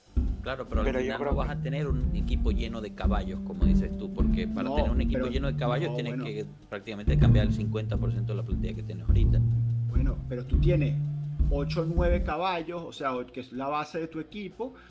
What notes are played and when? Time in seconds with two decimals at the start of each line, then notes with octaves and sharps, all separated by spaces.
0.17 C4
0.74 A#3
1.31 D#3
1.89 D3
2.04 F3
2.18 A#3
2.33 A#3
2.47 G3
3.04 G3
3.62 G3
4.20 A3
4.77 A#3
4.87 A3
4.96 A#3
5.35 D3
7.07 D3
7.21 A#2
7.36 A2
7.94 A#2
8.51 A2
9.09 G2
9.23 A#2
9.95 C3
10.53 D3
11.39 D#3
11.97 F3
12.11 G3